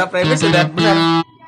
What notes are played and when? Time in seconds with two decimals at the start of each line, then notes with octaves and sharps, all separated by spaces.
0.24 D#3
0.42 E3
0.53 D#3
0.79 E3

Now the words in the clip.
secara premis sudah benar.